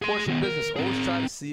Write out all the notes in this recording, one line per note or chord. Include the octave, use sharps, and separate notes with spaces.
G#4 C6
D#3 B3
A#4
C4 G#4